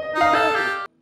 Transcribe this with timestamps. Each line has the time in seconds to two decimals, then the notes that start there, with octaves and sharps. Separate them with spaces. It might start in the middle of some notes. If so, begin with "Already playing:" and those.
Already playing: D#5
0.14 D#4
0.21 F5
0.34 A4 F5
0.55 G4